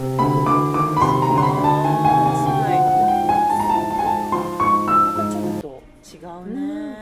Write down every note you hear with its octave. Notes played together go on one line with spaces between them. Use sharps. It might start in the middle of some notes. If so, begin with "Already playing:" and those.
Already playing: C3
D2 B5
D2 D6
D#3 D6
B5
C3 C6
A#5
D2
C6
B5
D2
A5
D#3 G#5
G#5
C3
G#5
D2
G5
F3 F#5
F#5
G#2
G5
F3
G#5
G#2 A5
A#5
A5
F3
A5
G#5
G#2 A5
F3 C6
G#2 C#6
F3 E6
G#2
F3